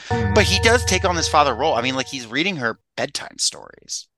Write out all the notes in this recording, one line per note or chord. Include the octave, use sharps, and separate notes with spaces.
E2 G#2 A#4 F#5 A#5 A6